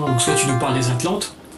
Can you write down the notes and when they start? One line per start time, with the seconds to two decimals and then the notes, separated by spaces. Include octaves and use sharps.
0.07 F4
0.27 G4
0.49 F4
0.70 E4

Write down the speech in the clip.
Donc soit tu nous parles des Atlantes,